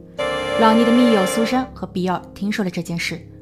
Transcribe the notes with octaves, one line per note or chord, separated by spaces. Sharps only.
D3 A#3 C4 D5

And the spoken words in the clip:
老尼的密友苏珊和比尔听说了这件事，